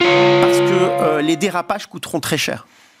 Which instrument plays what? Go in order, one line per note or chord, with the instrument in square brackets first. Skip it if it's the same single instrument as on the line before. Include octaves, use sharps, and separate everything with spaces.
[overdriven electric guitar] F4 C#5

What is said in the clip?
Parce que euh, les dérapages coûteront très cher.